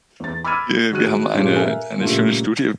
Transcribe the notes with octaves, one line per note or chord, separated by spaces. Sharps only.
E2 A6
B5 D6 E6 F6 G#6 D#7
D#3 D#4 F#4 G#4 F#6 D#7
G2 A#2 G#3 C#4 G4
A#4 E5 F5 G#5
A#2 C#3 G3 A3 A#3